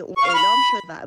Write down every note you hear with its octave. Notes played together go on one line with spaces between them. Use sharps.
C#6
F5
F6
B5